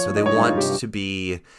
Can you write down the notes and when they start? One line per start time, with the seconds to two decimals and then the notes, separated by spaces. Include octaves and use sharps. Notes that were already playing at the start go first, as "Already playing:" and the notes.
Already playing: F3 C#5
0.09 G2
0.16 D#5
0.25 G#3 C#5
0.36 D#4
0.41 G2
0.47 F4
0.57 C3 G4